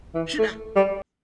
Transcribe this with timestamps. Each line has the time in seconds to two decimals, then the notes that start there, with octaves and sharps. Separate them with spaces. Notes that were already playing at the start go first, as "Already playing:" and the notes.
0.15 E3
0.39 A3
0.76 G3